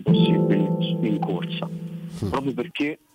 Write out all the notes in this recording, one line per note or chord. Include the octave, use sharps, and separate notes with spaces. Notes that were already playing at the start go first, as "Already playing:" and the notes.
E3 F3 G3 A3 A4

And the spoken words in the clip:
possibili in corsa, mm. proprio perché